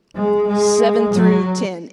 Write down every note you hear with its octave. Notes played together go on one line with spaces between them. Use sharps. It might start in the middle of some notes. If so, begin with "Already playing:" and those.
G#3
G#3
F#3